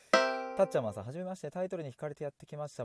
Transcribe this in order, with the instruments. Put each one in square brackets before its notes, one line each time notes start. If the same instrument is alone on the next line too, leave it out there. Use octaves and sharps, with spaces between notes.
[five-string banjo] C4 G4 A#4 E5